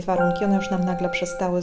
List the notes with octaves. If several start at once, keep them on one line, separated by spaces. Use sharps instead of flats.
C5 G5 F6